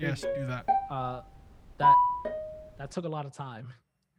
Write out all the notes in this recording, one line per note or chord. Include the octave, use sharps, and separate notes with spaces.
C#5
G5
B5
D#5